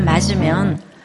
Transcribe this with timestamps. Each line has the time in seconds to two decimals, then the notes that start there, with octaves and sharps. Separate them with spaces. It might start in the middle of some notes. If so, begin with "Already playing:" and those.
Already playing: E2 C#3
0.10 G3 A#3
0.39 G2 D3 A#3 D4